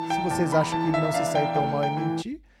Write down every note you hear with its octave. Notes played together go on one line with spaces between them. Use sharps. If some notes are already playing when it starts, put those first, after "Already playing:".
Already playing: E3 A5
G5
E2 A5
B5
E3 A5
E5
E5
D4 F5
G5
A3 G5
G5
E3